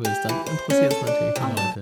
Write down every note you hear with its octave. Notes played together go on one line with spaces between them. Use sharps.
G4
E3
C5
C#4
A4
D4
C3
A5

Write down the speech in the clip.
willst, dann interessiert es natürlich die Aber Leute.